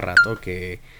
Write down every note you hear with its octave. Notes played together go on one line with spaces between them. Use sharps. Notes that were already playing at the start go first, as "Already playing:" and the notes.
F6